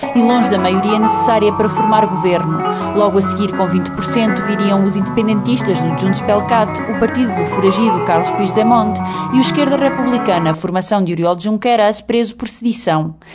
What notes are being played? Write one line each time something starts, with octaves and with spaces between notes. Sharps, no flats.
C#4
B3
E3 A3
B3
F#2 C#4
E3 E4
E3 F#4
E3 G#4
F#2 A4
E3
F#2
D#3
F#3
D#3 A4
D#3
D#3
D#2
F#3
F#3
F#4
F#3 G#4
F#2 E4
F#2
F#2
F#3
F#3
F#2 C#4
F#2
D#2
F#3
C#4
D#2 D#4
F#3 B3
D#2 A3
F#3
D#2
D#2
B2
B2
C#2
C#2
B2 A3
B2 B3
C#2 C#4
C#2 A3
F#2 B3
D#3
F#3
F#2 D#4
F#2 C#4
F#2 C#4
F#2 D#4
F#2
F#4
B1 G#4
A2 B4
B1 C#5
B4
B1
A4
B1 G#4
B1 G#4
F#4
B1 E4
F#4
B1
D#3 F#4
F#2
F#2
F#3
D#3
D#3
F#3 E4
F#3
D#2 E4
C#4
D#3 D#4
D#2 C#4
B3
D#2 A3
D#3 A3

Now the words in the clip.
e longe da maioria necessária para formar governo. Logo a seguir, com 20%, viriam os independentistas do Junts pel Cat, o partido do foragido Carlos Puigdemont e o Esquerda Republicana, formação de Oriol de Junqueras, preso por sedição.